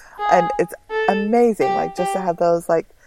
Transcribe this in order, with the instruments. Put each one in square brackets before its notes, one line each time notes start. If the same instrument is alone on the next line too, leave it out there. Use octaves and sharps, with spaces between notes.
[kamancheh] G#4
A4
G4
G4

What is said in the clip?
And it's amazing like just to have those like